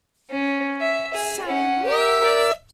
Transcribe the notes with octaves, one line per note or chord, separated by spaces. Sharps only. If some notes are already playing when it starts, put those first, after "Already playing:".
C#4
E5
G#4
C#4 F#5
G4 A#4
A#4 D5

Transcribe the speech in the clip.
Say what?